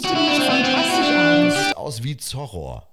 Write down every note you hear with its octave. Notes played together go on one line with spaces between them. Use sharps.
F#4
E4
D4
C4
B3
C4
E4
F#4
D4
G4